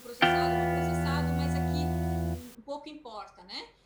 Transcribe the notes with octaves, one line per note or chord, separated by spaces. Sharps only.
E2 B3 F4 G5